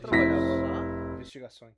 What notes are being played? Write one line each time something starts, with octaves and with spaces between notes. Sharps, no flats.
F1 E4 A#6 B6